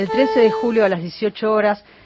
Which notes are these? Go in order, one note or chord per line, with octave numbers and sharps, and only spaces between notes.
A4